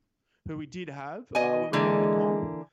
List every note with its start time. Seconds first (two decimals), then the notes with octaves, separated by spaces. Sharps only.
1.35 B2 D#5 G#5
1.73 D3 E3 G#3 A#3